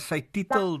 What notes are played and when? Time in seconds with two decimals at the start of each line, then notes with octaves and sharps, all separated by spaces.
0.50 C4